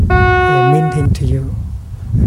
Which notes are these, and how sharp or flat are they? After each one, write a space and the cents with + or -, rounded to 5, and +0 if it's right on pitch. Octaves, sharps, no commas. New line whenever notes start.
F#4 -20